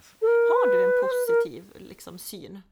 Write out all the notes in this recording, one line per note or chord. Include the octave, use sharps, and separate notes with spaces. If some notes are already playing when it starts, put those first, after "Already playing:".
A4
A#4
B4
C5
B4
A#4